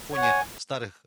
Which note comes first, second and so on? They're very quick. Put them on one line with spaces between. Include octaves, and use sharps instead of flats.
C#5 F#5 G#5